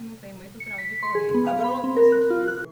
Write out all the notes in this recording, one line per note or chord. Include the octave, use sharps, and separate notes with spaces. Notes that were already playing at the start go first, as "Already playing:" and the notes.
C#7
B6
C6
G#4
B3
F5
B5
C4
A#4
F#6
F4
F#6